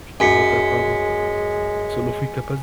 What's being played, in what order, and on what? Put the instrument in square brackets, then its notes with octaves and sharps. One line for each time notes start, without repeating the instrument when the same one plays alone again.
[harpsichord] F#2 [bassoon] G#3 [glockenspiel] G#5 B6 C#7